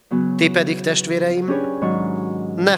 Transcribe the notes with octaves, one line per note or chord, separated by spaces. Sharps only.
C#3 F#3 B3
C#4 D4 G4 G#4 B4 C#5
G#2 D#3 F#3 C#6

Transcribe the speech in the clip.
Ti pedig, testvéreim, ne